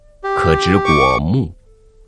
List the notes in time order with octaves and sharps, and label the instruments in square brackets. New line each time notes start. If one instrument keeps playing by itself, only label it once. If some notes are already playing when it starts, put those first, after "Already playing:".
[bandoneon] G4
[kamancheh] C#6 D6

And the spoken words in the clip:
可植果木，